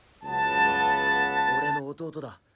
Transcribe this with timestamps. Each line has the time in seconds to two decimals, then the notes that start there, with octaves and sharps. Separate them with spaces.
0.23 C#2 C#3 F#3 B3 A5